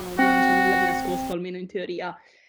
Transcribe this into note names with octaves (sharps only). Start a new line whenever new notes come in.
C4 F#4